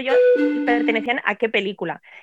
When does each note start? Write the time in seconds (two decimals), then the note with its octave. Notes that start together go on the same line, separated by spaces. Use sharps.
0.09 B4
0.36 D4
0.66 D4